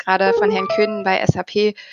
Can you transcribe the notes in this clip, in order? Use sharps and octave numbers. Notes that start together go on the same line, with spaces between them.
A#4
G#4
A4
D6
E5